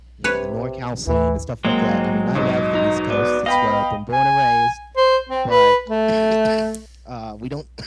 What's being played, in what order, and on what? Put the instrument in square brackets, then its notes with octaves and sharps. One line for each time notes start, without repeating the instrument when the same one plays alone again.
[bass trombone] C3 [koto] B4 C#5
[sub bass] D#2 [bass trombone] E3
[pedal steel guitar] F#3 G#3 C4 [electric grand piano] A#3
[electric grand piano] G#2 B2 F#3 [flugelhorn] D#5
[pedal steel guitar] D#4
[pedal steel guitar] B3 [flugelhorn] D5
[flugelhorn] B3 [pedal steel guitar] D#5 [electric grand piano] F5 G5 B5
[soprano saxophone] G#5
C5
C4
B4
A3